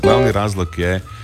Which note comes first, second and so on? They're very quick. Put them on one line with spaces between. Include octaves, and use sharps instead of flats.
G4 C#5 D#5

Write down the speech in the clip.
Glavni razlog je